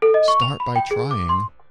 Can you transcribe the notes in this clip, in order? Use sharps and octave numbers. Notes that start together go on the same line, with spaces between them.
A4
D#5
C#6
F7
B5
G5
G#4
D6
C6